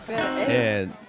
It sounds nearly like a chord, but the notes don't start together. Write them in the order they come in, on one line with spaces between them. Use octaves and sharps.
D#4 F#4 C4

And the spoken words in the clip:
Eh, Eh,